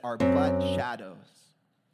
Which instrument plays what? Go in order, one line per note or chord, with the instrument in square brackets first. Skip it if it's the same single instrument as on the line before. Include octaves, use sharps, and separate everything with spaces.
[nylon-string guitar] F#2 C4